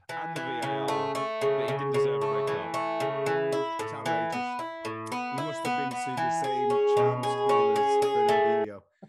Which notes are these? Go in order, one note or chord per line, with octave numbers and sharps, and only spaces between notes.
E3
E3
C#3
A3
A3
C#3
C#3
C#3
A3
E3
A3
C#3
E3
E4
A2
E3
B3
E4
A2
B3
E4
B3
B3
E3
G#4
C#4
B2
G#4
C#4
G#4
G#4
A3